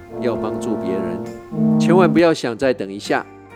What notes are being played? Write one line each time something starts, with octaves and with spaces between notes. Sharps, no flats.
F2 A#2 A3
D#3 A3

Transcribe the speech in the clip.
要帮助别人，千万不要想再等一下，